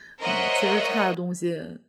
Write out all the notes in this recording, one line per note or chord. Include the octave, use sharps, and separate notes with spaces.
A#4 C5 C#5 D#5 E5 F#5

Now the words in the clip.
嗯，其实差的东西